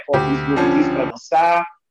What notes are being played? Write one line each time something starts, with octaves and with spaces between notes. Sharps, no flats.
D2 G4
D3 F3 C#4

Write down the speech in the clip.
Colocando os gordinhos para dançar,